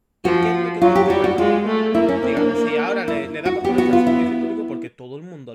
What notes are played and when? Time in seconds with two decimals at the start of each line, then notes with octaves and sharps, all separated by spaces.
0.25 F3 F#4
0.82 F#3 F4
0.95 G4
1.10 G3 F#4
1.24 F#4
1.38 G#3 F4
1.66 A3
1.94 A#3 E4
2.09 C#4
2.23 C4
2.37 D4
3.08 E4
3.46 F#4
3.64 B3 G4
3.78 F#4
3.93 F4
4.07 E4